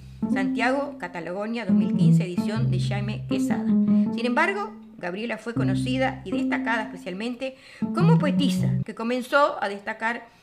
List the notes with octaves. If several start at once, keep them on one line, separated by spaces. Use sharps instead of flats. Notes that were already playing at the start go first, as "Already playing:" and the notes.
Already playing: C2
A3
C4
G#3
A3
F#3
E3
A3
C2 C3
C4
A3
G#3
G#3
A3
C2 C3 C4
C4
A3
E3
F#3
F#3
C2 C3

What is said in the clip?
Santiago, Catalonia, 2015, edición de Jaime Quesada. Sin embargo, Gabriela fue conocida y destacada especialmente como poetisa, que comenzó a destacar